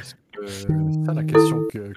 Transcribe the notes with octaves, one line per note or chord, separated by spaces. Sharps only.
D#3
E4 A4